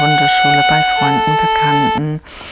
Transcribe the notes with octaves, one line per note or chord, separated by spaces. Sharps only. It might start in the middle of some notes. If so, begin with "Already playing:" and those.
Already playing: F#5
A4